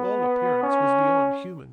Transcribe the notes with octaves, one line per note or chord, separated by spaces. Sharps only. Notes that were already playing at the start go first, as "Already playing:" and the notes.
Already playing: B3
C#4